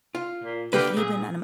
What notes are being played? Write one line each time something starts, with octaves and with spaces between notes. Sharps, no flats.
F4
A#2
D3 A#3 G4 B4
A#2 G#4